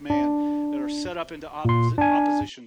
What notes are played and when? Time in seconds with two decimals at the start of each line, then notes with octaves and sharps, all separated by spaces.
0.10 D4
1.65 A#2 C6
1.98 D4 G#5